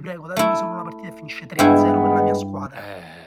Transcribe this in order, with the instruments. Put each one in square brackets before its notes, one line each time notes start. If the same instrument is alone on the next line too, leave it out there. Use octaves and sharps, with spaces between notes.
[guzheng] A3 E4
[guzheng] G2 E4 G#5 [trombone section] G#3 B3